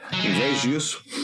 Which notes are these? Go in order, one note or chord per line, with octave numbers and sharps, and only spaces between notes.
F#3
G#3
E2
C#3